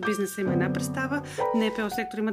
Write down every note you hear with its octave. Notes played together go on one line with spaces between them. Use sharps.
D6 G6
F#2 D3 B3 C4
A4 B4 D5 G5 A#5 B5
F#5